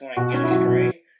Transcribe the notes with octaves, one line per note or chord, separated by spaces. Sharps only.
B2 F#4
C#4
E4
F#3 F#4
B2